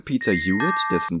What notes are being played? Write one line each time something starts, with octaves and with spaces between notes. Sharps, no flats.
A#6
C7
A#6
A5 D6 G6 A6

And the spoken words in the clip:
Peter Hewitt, dessen